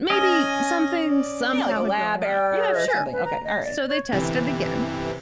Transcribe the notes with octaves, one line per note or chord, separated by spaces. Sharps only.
C#4 D#5 G#5 A#6
D5
G5
G#4
D#5
G#5
B4
A#5
D#5
D5
C#5
G1 C3 E3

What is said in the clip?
Maybe something somehow like a lab error yeah, or sure. something. Okay, all right. So they tested again,